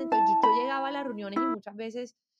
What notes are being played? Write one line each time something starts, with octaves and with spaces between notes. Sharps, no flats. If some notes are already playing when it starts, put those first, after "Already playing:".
Already playing: E4
A5
B5
E4